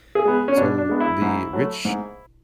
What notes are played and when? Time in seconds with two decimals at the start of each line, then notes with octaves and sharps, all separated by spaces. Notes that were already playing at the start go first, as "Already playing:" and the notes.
0.15 G#4
0.25 G#3 B3
0.48 C#4
0.57 B2 D4
0.78 D4
0.89 G#3 B3
1.00 E4
1.22 G#2
1.53 F#3 A3
1.85 G#2